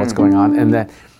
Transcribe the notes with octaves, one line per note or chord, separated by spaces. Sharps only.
D4